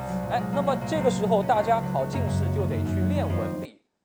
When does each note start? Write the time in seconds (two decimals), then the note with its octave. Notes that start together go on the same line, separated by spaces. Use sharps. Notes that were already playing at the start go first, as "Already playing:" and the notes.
Already playing: C2
0.09 F#3
0.23 A#2
0.38 C2 G#3
0.53 C2 A#3
0.66 F#3 A#3
0.81 A#2 A#3
0.92 C#2 C4
1.01 A#3
1.10 C#2
1.26 F#3
1.40 C#3 C#4
1.55 C#2 C4
1.70 C#2
1.83 F#3
1.99 C#3
2.13 F#2 A#3
2.27 F#2
2.43 F#3
2.57 D#3
2.71 F#2
2.85 F#2
3.01 F#3
3.15 D#3
3.24 C#4
3.30 F2 C4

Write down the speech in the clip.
哎，那么这个时候大家考进士就得去练文笔。